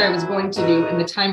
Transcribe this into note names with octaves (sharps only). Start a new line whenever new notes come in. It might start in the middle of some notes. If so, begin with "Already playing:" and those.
Already playing: F#2 F#3 C4 E4
E2 B2 A3 D#4 F#4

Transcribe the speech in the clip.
I was going to do in the time